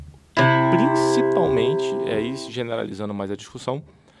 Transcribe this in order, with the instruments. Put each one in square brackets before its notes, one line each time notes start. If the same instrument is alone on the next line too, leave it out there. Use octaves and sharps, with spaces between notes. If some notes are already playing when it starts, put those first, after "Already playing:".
[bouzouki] C3 E4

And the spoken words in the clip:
e principalmente, é aí generalizando mais a discussão,